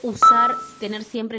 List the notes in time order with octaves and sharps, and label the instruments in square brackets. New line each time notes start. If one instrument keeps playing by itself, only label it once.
[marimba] E6